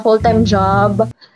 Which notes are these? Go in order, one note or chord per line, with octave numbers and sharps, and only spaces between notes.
D#2 G#2 F3 F#3
A#2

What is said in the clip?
full-time job.